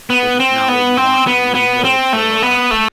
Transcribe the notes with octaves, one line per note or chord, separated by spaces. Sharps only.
B3
C4
B3
C4
B3
B3
C4
A3
B3
A3